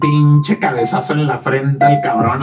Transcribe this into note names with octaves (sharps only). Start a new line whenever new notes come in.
C6
F#5
F5